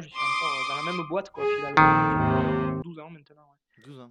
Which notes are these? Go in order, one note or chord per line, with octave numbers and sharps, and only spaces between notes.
C6 D6 D#6
G#4
A#1 D#3 C4 A4
D#2 G#2 C3